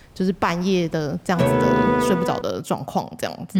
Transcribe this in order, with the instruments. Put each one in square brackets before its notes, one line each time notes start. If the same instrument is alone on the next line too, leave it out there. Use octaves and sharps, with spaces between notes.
[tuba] D#2 [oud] C3 A3 C#5 [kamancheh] B3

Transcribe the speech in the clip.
就是半夜的这样子的睡不着的状况，这样子。